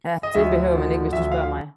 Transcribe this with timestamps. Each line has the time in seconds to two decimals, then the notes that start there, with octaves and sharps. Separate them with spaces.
0.23 D#5
0.35 D2 D3 F3 E5
0.74 D2 D3 F3
1.12 D2 D3 F3 E5
1.32 F5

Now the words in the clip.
Ja, det behøver man ikke, hvis du spørger mig.